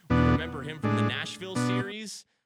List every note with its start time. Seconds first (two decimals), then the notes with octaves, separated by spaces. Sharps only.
0.10 E2 B2 B3 D4
0.83 A2 G#3 D4
1.55 B2 B3 D4